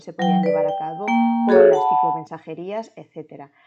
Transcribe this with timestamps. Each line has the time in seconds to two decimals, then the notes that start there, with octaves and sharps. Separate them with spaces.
0.19 F#3 G5
0.43 B4 D5
0.69 G5
1.08 A#3 G5
1.49 F#4 G#4 A4 C#5 E5
1.73 F#5 A5 B5